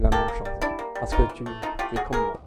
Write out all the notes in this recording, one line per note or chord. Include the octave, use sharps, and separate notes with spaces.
A#3 G4 A4
A#3
G3
G3 D4 E4
A#3
G3
E3 D#4 F4
E3
A3
E3 D#4 F4
A3 F4 G4
A3 F#4 G#4
E3 G#4 A#4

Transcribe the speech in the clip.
la même chose. Parce que tu, es comme moi,